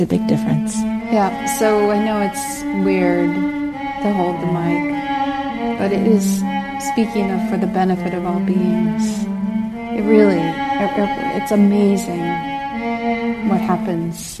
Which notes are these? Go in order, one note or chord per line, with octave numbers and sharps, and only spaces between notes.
A3
A3
A#3
C#4
C#4
D4
C#4
E3
D4
C#4
A#3
G3
G3
C#4
C#4
A#3
A3
F3
G3
A3
G3
A3
A#3
D4
C#4
C#4
A#3
C#4
C#4
A#3
A3